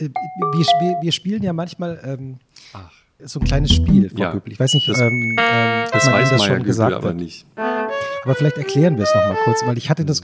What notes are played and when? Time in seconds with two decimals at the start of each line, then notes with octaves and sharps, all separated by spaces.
0.16 F#5
0.42 G#4
0.68 F5
3.42 E1
3.70 E2
3.88 G3
4.68 F#7
4.93 C#7
5.38 A#3
5.92 C5 E5
7.58 A3 B3
7.90 C#5
8.27 B4
8.63 G4
9.01 D#5
9.34 A4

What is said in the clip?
Äh, wir, wir, wir spielen ja manchmal ähm, so ein kleines Spiel, Frau ja, Göbel. Ich weiß nicht, das, ähm, ähm, ob das man Ihnen das schon gesagt aber nicht. Aber vielleicht erklären wir es nochmal kurz, weil ich hatte das mhm.